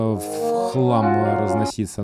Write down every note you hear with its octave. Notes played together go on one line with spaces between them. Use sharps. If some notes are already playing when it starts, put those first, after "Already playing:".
Already playing: G#4
G#2
D#3
A#3
F#3
F#3
C#4
F4 F#4
F#3
F4
F#3
C#4 F4